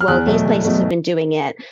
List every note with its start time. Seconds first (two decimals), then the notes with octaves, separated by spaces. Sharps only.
0.01 F6
0.08 E2 F#6
0.27 B2 F#3 A3
0.45 E2
0.65 B2 F#3 A3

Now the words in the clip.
Well, these places have been doing it